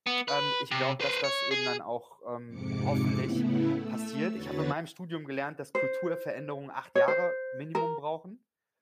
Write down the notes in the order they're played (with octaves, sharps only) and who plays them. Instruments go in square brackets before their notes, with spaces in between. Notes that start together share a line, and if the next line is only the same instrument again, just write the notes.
[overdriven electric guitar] B3
B4
C3
B4 C5
C#5
G#4
[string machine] F2 G#2 C3 D6 C#7
A2 C#3 A3 B3 E4
A3 E6
E2 D3 F#4 B4 C#5 A6
[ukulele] C5
C#5
C5
A#4